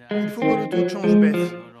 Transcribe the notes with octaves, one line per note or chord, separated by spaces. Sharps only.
G#3
D#3 C4
F3 F#3
F3 G#3
F3